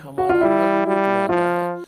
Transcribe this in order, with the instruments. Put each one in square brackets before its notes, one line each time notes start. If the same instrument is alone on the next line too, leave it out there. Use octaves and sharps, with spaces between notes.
[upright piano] F#4
F4
[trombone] G3 [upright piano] E4
[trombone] G3
[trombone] F3 [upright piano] F4